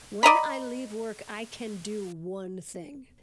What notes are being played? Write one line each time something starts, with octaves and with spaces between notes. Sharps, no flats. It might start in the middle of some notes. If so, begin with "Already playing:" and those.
D5 D#5 A#5 B5